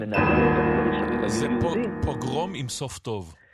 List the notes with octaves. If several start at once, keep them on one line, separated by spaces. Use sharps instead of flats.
D#1 G#1 D#2 D#3 B4 E7